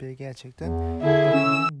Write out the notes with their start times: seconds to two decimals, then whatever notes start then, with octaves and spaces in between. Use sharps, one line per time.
0.60 E2
1.02 D3 E4 G#4
1.34 C#4 E6